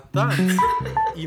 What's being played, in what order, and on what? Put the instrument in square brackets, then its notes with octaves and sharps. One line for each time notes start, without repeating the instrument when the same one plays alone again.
[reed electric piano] C#3
F#3
B5
C2
A5